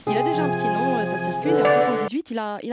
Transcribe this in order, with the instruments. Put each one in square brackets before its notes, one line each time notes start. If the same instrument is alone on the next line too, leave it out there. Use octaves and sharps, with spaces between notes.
[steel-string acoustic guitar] C3 G#4
[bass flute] F3 [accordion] G#5
[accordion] D3 [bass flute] B4
[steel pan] D5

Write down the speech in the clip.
il a déjà un petit nom, euh, ça circule, et en 78, il a, il